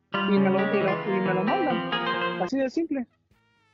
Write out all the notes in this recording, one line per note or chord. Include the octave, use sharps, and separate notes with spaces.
G3 F4
C#3
G#3 G4
G4
E3
F4
A#3 F4
E3
C4 G4
F3
A#3 G#4
C5
F3
C5